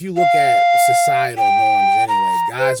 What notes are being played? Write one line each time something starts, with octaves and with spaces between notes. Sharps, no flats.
F5
G5
A#5
C5